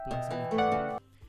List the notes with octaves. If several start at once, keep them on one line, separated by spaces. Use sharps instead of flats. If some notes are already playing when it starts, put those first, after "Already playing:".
Already playing: E5 G5
B2
E3
A3
D5 F#5
C#3